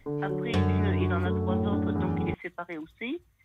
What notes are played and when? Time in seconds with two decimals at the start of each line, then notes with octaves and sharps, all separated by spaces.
0.06 D3
0.29 F#3
0.54 F#2 D3
0.77 D4
1.00 F#4
1.25 A3
1.48 A2
1.72 D4
1.95 E2
2.19 D3